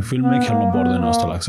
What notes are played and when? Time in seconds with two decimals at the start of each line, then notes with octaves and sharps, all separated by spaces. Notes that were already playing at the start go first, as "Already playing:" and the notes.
0.18 B3
0.45 A#3
0.72 B3
0.99 A#3